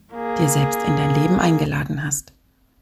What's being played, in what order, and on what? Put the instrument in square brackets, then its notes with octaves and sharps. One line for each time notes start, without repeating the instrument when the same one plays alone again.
[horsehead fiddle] A#3 G#4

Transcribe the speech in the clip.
dir selbst in dein Leben eingeladen hast.